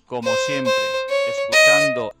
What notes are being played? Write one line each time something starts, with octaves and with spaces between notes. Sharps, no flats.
C5
C5
C#5
D#5